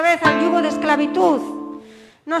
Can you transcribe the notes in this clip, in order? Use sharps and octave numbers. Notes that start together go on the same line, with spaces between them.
A3 D4 E4 C5 C6 G6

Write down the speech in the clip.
vez al yugo de esclavitud. No